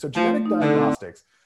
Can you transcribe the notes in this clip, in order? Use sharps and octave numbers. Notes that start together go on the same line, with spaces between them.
F3 A3
D#4
D3
C4